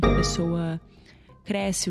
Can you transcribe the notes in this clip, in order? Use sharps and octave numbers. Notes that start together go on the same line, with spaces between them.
G1 A#3 G#4 D6 A#6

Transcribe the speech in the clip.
que a pessoa cresce